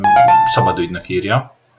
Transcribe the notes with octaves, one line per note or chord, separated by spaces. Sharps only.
G#5
F5
A5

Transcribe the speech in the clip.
szabadügynök írja,